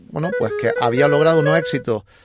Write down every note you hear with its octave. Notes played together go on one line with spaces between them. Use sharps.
C#5
B4
A#4
G#4
A#4
B4
A#4
B4
C#5
B4